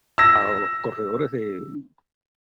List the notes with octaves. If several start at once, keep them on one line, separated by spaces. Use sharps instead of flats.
E6 A#6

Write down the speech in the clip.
a los corredores de,